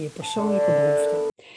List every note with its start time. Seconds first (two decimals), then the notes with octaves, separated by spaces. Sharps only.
0.22 A5
0.38 D3
0.60 D5
0.73 E5
0.86 F#5
0.98 A#4
1.13 B3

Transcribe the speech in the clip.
je persoonlijke behoeften.